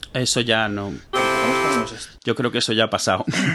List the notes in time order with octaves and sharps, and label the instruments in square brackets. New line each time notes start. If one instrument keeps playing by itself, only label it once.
[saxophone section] C3 F3 C4 E4 G4 A4